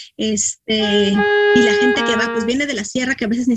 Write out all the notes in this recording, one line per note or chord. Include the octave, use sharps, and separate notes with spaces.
G#4
G#4
A#3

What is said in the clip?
Este, y la gente que va, pues viene de la sierra, que a veces ni